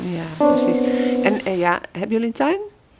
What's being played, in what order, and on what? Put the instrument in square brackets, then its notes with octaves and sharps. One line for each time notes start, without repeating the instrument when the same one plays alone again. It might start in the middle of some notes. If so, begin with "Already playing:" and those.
[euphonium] B3 [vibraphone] C4 C5 [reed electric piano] D4 C#5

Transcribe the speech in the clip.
ja, precies. En eh, ja, hebben jullie een tuin?